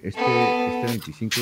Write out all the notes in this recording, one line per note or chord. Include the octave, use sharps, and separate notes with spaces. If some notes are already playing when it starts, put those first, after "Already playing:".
B3 A4